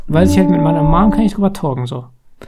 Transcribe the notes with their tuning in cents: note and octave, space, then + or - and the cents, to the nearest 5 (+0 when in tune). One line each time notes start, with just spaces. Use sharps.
D4 -25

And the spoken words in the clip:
weiß ich halt mit meiner Mom kann ich drüber talken so.